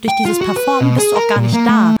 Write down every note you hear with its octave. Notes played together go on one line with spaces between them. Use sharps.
G5
F4
F#4
B4
B2
G#4
A#4
A#2
A#3
A3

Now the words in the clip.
Durch dieses Performen bist du auch gar nicht da.